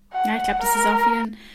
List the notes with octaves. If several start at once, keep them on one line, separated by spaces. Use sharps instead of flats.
F#5
A#4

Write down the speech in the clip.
Ja, ich glaube, das ist auch vielen